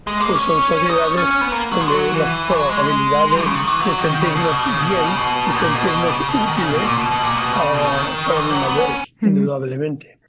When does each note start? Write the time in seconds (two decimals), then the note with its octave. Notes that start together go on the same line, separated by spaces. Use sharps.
0.07 G#3
0.20 A#3
0.34 C#4
0.89 D#4
1.04 C#4
1.17 C#4
1.31 C#4
1.41 B3
1.52 A#3
1.72 F#3
1.81 G#3
1.88 F#3
2.14 E3
2.55 F#3
2.69 G#3
2.84 G#3
3.43 C#3
3.55 D#3
3.67 E3
3.80 F#3
4.00 D#3
4.21 C#3
4.35 B2
4.42 C#3
4.49 B2
4.63 C#3
4.77 B2
4.90 B2
5.05 C#3
5.18 B2
5.46 A#2
5.53 B2
5.60 A#2
5.74 B2
5.88 B2
6.08 C#3
6.29 B2
6.48 D#3
6.57 C#3
6.70 B2
6.85 A#2
6.98 B2
7.11 B2
7.23 A#2
7.36 B2
7.53 C#3
7.74 B2
7.85 C#3
7.95 D#3
8.36 E3
8.51 F#3
8.63 B3
8.78 C#4